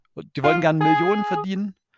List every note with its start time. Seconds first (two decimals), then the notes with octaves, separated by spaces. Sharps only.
0.44 F4
0.81 G#4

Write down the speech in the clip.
die wollen gern Millionen verdienen